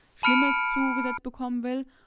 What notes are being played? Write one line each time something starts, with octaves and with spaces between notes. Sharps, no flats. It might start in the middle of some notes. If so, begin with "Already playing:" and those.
A5 B5 F6 C#7 D7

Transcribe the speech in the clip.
Schlimmes zugesetzt bekommen will